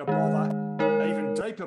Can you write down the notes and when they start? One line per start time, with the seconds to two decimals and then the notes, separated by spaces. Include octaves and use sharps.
0.08 D#3 G#3 D#4
0.79 G#3 D#4 A#4 C#5